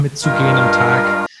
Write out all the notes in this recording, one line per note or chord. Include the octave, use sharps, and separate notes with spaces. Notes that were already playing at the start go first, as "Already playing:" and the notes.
G2 G#3 F4 A#4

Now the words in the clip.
mitzugehen am Tag